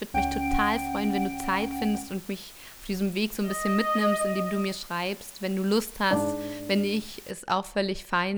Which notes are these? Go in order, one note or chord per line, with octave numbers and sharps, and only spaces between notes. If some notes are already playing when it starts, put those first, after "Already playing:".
C#2 C#4 F#5 G5 D7
D#5
G#2 D4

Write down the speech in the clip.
würde mich total freuen, wenn du Zeit findest und mich auf diesem Weg so ein bisschen mitnimmst, indem du mir schreibst, wenn du Lust hast. Wenn nicht, ist auch völlig fein.